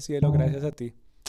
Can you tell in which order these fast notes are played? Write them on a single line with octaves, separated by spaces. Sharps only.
D3 D#3 F2